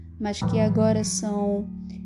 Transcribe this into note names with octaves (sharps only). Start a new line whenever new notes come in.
A2 E3 F#3 G3